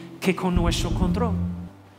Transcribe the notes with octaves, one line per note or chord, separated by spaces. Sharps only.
D3
C3
B2
A2
F2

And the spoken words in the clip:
que con nuestro control.